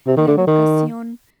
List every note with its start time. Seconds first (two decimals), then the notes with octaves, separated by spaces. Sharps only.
0.07 C3
0.17 D#3
0.27 D3
0.37 F#3
0.47 D#3